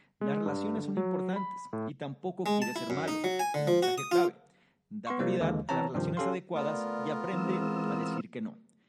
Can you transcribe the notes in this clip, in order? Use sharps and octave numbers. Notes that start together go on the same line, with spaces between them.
G#3
G2
D3
F#3
B5
A2
G#3
A5
E4
F#2
D#4
F#3
G#5
D3
F3
F#4
D#6
F4
B3 C6 C#6
C3 G3 A#3 F4 C5
D#2 D3 E3 G#3
E3 C4 C#5 A5 A#5
G2 C3 D#3 F3
C#4 G4 A4 F5 C6
A3 B3 F4 A#4 D5
E3 G#3 C4 E6